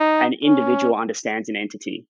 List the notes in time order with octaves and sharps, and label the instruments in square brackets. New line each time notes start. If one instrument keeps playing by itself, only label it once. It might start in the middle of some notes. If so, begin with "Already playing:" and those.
Already playing: [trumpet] D#4
C#4